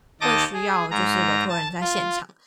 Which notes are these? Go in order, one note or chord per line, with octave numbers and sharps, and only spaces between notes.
D#2 D#4 D#5 A5 D6 A#6
G#4
G#2 A#5
A5
F4